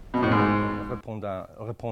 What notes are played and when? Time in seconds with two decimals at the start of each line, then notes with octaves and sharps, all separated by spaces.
0.14 B2
0.23 A2
0.31 G#2